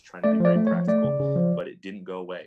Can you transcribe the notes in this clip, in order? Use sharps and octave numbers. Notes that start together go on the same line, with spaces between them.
A3 D5
F3 D5
A3
C#5
F3
A3 D5
C#3
C#3
F3